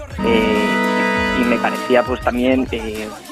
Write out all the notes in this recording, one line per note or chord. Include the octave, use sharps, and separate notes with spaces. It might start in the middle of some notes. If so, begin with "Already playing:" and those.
G3 B3 D#4 E4 A4 B4 A#5